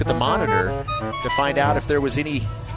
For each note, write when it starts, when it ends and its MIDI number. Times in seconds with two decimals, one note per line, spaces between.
0.05 0.18 52
0.26 0.44 57
0.47 0.60 69
0.64 0.81 49
0.88 0.98 87
0.99 1.11 45
1.13 1.27 85
1.29 1.41 83
1.45 1.62 52
1.62 1.78 44